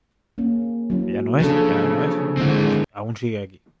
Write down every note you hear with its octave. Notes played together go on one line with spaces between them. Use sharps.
A#3 C#4
F#3 C#4 E4
C#3 F3 D4 A4
D3 G#3 C4 E4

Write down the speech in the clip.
Que ya no es, ya no es. Pues aún sigue aquí.